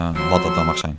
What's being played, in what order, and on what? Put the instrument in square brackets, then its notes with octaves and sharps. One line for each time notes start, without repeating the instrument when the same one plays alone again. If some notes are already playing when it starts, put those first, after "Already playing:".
[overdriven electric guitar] F2 [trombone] F#3 [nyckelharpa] C6 [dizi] E6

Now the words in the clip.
wat dat dan mag zijn.